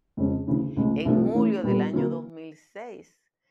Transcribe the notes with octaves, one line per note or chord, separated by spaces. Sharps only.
F2 C#3 F3 G#3 C#4
D2 C#3 E3
C#2 C#3 F3 A3
C2 C3 F3 A3 D4
E3 A3 C#4
A#2 G3 B3
D3 F#3 A#3